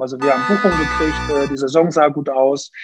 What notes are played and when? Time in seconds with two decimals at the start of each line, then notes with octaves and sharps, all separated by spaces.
0.22 B3 A5 D#6
0.72 B1 A5 D6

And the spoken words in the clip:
Also wir haben Buchungen gekriegt, äh, die Saison sah gut aus.